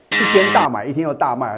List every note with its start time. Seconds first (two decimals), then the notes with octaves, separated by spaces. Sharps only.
0.12 G#2